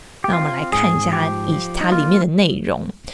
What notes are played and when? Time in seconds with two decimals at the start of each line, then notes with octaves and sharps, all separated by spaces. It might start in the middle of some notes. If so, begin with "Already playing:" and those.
0.24 G4
0.33 C4 F4
0.73 G#2 G#4
1.12 F3 G4
1.52 F3
1.81 D#4
1.91 A#3 F4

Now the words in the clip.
那我们来看一下以它里面的内容。